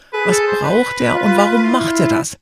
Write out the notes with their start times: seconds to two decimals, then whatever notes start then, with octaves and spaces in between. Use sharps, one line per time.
0.13 G#4 B4
0.31 A4
0.47 C5
0.64 B4
1.14 F4
1.63 E4 F4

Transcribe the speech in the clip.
was braucht er und warum macht er das?